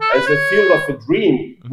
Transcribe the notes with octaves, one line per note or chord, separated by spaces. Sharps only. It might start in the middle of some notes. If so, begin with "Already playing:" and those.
A4
B4
C#5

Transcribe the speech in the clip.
as a field of a dream mm-hmm.